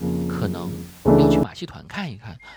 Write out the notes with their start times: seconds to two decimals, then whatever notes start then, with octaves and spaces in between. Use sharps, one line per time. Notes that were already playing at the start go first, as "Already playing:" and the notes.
Already playing: F2 C#3 F3 A#3
1.05 C#2 C#3 E3 A3 D4